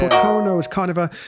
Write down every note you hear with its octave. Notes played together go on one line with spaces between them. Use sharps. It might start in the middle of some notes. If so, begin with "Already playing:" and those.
F#4 A#4 D#5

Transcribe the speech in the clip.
Tortona was kind of a.